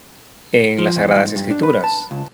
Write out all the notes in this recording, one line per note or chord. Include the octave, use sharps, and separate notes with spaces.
F3
E2
G#2
G2
D4
B4
A5
C#2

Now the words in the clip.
en las Sagradas Escrituras,